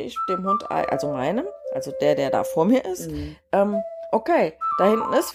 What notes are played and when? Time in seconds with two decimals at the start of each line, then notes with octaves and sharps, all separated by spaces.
0.16 E6
0.46 D6
0.76 C5
0.95 E5
1.05 D5
1.35 D5
1.65 C5
3.72 E5
4.61 E6
4.71 D6
4.82 C6
4.92 D6
5.00 A5
5.05 C6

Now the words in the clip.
ich dem Hund, also meinem, also der, der da vor mir ist, mhm. ähm, okay, da hinten ist